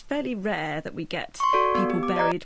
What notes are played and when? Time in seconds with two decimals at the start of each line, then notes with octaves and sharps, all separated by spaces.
1.40 C6 C#6
1.53 F#4 A4 D5
1.75 B3
1.90 G4
2.03 D6
2.16 D5 D#5 A#5 G#6